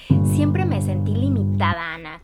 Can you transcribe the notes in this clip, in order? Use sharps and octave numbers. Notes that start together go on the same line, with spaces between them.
G1 G2 A#2